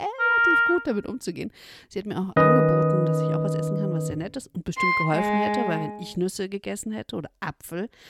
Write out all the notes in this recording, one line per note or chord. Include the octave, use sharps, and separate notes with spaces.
A#4
D#3 C#4 B4 D#5 D#6
C6
G#3